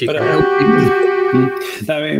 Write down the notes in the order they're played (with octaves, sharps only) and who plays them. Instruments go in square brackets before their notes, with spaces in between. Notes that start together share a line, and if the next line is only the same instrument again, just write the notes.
[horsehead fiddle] F#4 G4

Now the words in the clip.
you but can I, help people. Mm. I